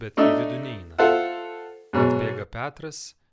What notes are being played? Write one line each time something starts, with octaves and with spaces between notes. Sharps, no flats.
A3 D4 D#4 D#5 E5
F4 A4 C5 E5 F#5
G#2 B2 F#3